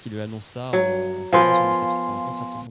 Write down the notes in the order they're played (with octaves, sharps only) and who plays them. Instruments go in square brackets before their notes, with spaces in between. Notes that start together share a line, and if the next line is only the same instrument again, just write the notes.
[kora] F#3
[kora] F3 B3 A#4 [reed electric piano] F5 G#5 C6